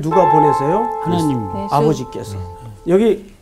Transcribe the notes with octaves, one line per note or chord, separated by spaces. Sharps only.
A4 C5 G#5 A5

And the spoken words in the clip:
누가 보내세요? 하나님 예수. 아버지께서 여기